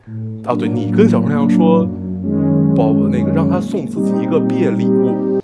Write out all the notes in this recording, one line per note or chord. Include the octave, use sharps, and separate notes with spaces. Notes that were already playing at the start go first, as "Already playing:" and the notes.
A2
F#3 A#3 D4
A2
F#3 A#3 D4
F#2
D#3 G#3 C#4
F#2
D#3 G#3 C#4
A#2
G3 C4 D#4 G4
A#2
G3 C4 D#4 G4